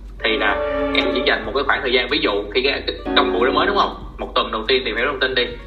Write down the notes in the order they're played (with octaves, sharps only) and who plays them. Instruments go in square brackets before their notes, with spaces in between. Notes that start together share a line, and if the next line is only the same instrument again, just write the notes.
[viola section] C#4 A4 D5
[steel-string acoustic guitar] A3 C#4 D#4 F#4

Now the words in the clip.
thì là em chỉ dành một cái khoảng thời gian. Ví dụ khi cái, công cụ đó mới đúng không? Một tuần đầu tiên tìm hiểu thông tin đi.